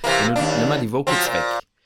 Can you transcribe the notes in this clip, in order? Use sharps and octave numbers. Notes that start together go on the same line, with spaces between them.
C3 E3 A#3
D#2 G#2 D4
F3 F#3 C4
A#2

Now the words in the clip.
wenn du die, nimm mal die Vocals weg,